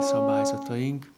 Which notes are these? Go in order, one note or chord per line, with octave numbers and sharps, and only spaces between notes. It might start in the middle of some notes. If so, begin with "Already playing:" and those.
Already playing: C#4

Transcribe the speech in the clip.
szabályzataink.